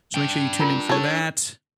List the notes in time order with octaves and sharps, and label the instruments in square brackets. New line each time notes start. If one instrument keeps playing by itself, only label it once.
[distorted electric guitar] D4 G5
[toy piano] F4 A#4 A#5
[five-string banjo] A4 C#5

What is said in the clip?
So make sure you tune in for that,